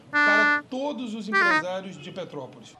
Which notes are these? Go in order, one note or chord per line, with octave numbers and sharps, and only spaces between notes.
D4
G4
F4
D#4